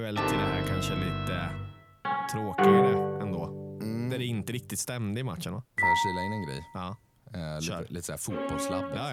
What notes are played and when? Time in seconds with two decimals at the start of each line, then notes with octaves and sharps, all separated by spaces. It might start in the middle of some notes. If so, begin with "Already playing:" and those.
0.16 G1 D3 D#3 C4 G4 E5 A5
2.05 C#4
2.58 G2 D3 F#4
5.78 A#5 B6
8.30 C#4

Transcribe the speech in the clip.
väl till det här kanske lite tråkigare ändå. Där det inte riktigt stämde i matchen va? Får jag kila in en grej? Ja. Eh, lite, lite såhär fotbollslabbet Ja,